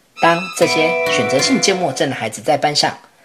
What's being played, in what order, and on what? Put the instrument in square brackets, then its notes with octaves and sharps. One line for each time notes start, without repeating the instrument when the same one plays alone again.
[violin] D#6 E6
[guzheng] B3 [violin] E5 D6
[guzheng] F#4
F4